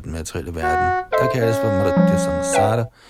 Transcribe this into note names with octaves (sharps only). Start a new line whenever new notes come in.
F#4
A4 C5 D#5 E5
C#4
F3 G3
B4 E5 G5